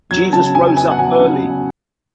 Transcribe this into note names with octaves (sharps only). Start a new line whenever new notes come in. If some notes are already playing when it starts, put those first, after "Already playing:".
F#3 G#6
C#3 A5
C#3 G#5
B3 G#5
F#5
F#3 G#5
C#3
C#3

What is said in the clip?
Jesus rose up early